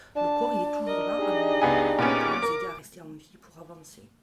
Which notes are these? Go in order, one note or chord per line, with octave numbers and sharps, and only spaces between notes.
D4 A5
A#4 D#5
D#4 G4 G#4
C#2 B3 G#5
A#2 B3 C#4 D6
A#4